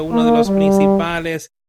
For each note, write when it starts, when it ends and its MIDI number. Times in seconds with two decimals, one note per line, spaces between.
0.11 0.42 58
0.46 0.99 55